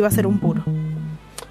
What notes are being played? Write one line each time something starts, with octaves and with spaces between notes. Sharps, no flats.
A2 F#3 A#3
D#3 E3 G#3 A3
D#3